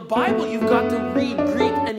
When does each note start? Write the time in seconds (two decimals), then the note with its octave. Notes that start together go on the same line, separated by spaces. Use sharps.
0.16 B3
0.27 A3
0.61 A3
0.71 B3
1.16 C#4
1.38 D4
1.60 A4